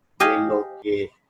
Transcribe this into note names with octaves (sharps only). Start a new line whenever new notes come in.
G4 D#5 F5 G#5